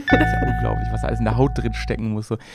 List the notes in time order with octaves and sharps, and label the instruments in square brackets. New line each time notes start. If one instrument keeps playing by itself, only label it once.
[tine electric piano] A1 F#5 A6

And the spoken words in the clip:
ist ja unglaublich, was alles in der Haut drin stecken muss. So.